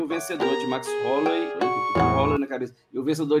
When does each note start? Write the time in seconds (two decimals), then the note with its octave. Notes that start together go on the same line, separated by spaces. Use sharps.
0.10 C#5 F#5 D6
0.40 B3 G4 A#4 A#5
0.86 G#4
1.26 D5 G5 F6
1.61 F#4 C#6
1.95 A1 E2 C#3 G#3 F#5